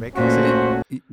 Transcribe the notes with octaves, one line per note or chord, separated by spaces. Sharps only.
A#2 A3 C#4 F#4 C5